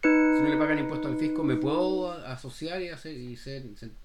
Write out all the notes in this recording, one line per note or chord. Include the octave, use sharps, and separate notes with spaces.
D#4 B4 C#7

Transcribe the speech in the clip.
Si no le pagan impuestos al fisco, me puedo asociar y, hacer, y ser,